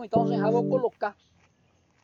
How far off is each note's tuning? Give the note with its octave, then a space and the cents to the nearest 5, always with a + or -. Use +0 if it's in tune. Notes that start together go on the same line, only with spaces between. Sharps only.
D3 +0 G3 -15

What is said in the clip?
mitad en jabo colocar.